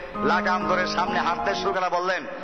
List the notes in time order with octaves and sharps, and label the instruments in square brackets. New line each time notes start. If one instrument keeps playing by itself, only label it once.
[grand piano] G#3 C6 D#6
D#3 C6 D#6
A#3 G#5 C6
F5 G#5
F#3 F5